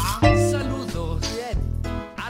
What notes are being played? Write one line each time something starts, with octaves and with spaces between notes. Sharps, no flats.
G#2 D#4 F4 D5 B6 E7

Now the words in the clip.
Saludos a